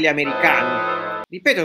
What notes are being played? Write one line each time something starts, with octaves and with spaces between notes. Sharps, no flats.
A2 F3 D#4 A4 B4 C5